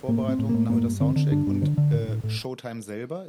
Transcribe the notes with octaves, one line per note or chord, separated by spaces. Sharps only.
A2 A#3
A2 C4
A2
A#3
A2
G2 A#3
G2
D3 C4
D3
G2 D4
G2
D3
D3
A2
A2
A2